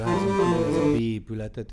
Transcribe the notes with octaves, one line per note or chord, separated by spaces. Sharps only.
F3
G3
G3
F3
E3
D3
E3
D3